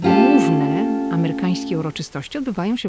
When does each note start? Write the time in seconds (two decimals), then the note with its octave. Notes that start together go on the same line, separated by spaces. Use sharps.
0.02 A3 C#4 F4 G4 A4